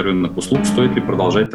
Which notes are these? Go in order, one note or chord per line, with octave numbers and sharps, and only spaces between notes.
F#2
D2 D3 G#3
D1 A#2 E3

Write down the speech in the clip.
рынок услуг, стоит ли продолжать